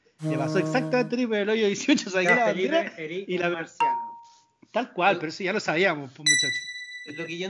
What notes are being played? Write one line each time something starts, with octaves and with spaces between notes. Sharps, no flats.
D#3
B6
A#5
B6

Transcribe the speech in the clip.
Me pasó exactamente el hoyo 18, saqué la bandera y la- marciano. Tal cual, pero eso ya lo sabíamos, pues muchachos. Lo que yo